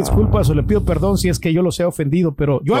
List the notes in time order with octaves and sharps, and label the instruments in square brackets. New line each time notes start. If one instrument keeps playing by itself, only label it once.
[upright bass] A#1 F#2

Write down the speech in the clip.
disculpas o le pido perdón si es que yo los he ofendido, pero yo No,